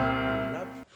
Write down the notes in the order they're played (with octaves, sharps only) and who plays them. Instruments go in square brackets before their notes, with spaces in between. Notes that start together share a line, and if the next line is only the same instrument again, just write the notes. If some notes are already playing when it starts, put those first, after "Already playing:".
Already playing: [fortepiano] C2 A#2 C4